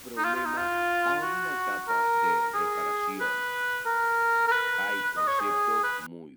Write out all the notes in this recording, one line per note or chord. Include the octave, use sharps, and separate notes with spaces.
D#4
F4
F4
D#4
F4
F#4
A#4
G#4
B4
A#4
A#4
B4
D#5
C#5
G#4
B4